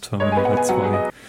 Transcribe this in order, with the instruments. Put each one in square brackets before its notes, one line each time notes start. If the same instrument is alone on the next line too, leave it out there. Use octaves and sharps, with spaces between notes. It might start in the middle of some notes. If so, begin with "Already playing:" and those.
[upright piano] G#3 [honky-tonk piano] C#5
[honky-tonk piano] G#5
[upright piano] B3
[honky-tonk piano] F#5
[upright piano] B3 [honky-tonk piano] G#5
[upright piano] F#3 [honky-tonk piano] F#5
[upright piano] G#4
[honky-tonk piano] D#5